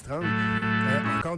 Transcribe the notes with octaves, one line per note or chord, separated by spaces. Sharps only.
A2 F#3 A3
A2 F#3 A3
A2 G#3 C#4 E4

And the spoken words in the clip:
30. Euh, encore